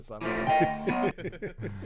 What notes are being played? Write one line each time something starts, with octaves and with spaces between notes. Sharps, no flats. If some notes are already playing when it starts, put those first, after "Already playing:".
E3 F3 A3
D#5 G5
D2
F#3 B3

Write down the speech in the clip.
Sammlung.